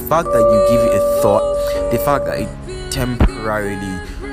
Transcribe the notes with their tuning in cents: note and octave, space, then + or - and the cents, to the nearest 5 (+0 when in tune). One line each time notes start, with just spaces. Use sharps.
B4 -10 D5 -30 D6 +0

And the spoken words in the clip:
fact that you give it a thought, the fact that it temporarily